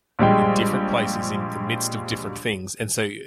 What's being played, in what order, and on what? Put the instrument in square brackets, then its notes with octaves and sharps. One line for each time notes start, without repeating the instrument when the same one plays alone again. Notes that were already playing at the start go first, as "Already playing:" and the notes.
[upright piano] A#1 G3 G#3 G5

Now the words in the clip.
in different places in the midst of different things. And so,